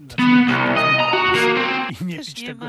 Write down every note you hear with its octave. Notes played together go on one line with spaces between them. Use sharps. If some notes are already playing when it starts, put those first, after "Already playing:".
B3
C2
D#5
A#5
F#4
A#3
C4